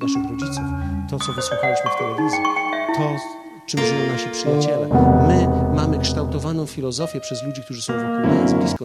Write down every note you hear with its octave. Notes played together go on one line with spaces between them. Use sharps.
C#4
D2
C#3
E2
G3
D#6
C5
D5
F#5
C#6
G#4
D#4
G5
C#6
G5
E5
E4
A#3 F4
D3
E1 C3 D#3 B3 F#5
D#5
A#3
F#2 D3 C4 C#4 E4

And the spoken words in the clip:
naszych rodziców, to, co wysłuchaliśmy w telewizji, to, czym żyją nasi przyjaciele. My mamy kształtowaną filozofię przez ludzi, którzy są wokół nas, blisko